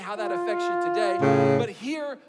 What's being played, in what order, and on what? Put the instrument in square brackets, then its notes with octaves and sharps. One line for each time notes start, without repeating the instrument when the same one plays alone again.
[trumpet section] F4
[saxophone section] A2 C#3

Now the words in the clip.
how that affects you today. But here,